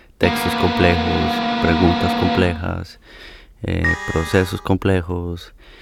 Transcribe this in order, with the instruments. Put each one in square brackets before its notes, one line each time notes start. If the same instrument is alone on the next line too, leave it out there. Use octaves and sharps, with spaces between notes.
[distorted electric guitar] A#3 B3
[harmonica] G3 G#4 [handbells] A#6